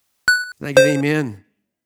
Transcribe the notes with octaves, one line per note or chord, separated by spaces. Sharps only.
F#6
C5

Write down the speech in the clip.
Can I get amen?